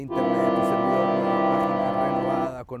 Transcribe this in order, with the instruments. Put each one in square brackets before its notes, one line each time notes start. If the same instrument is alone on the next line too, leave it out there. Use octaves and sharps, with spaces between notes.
[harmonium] G2 C3 D#3 E4 F4 G4